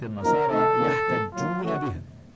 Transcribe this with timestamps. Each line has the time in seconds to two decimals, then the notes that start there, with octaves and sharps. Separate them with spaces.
0.21 F#2 F3 A#3 D#4 A#4
0.49 D#3 A3 C4 D#4 A4
0.78 F2 D#3 A#3 C#4
1.06 C3 F3 A#3
1.34 A2 F#3 A#3 F4
1.63 C#3 F#3 A3 C#4 F#4